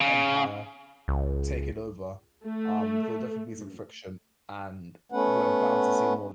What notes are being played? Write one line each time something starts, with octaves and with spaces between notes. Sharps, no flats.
C#3
C#2
A3
A3 B3 C#4 B4 F#5